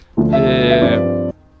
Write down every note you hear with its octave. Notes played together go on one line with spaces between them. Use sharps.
D2 D3 F3 A3 D4
E5
E5
G2 F3 C4 D5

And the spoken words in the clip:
é,